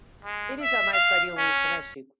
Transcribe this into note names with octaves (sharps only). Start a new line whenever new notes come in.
G#3
E5
F5
C#4